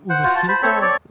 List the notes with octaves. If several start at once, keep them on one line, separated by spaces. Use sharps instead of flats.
C5 F#5
F4 F#4
A5
C5 B5
C4 A4 C#5
C#5 D5